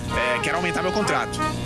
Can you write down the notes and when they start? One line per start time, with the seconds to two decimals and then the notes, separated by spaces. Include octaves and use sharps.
0.10 G#3 A#4
0.42 G#4
1.00 A#3
1.06 C4
1.38 D#4